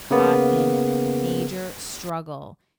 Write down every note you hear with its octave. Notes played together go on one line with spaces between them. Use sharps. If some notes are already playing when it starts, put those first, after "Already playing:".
C#3 A#3 B3